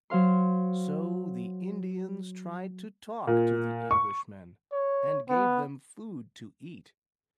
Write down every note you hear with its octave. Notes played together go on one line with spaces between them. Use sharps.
F#3 C5 F5 C6
A#2
C#6
C#5
B3